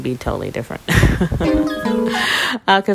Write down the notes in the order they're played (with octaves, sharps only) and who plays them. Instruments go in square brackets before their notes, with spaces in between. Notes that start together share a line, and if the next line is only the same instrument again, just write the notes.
[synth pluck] D4 D#4 G4 C5
D#5 G#6
G#3 A#3 A4 B4
F#5 G#5 C6 F#6 C7